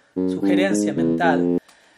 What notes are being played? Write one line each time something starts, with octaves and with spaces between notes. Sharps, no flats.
F#2
G2
G#2
E2
F2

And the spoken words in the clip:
sugerencia mental.